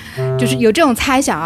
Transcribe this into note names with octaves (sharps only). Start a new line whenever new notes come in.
C3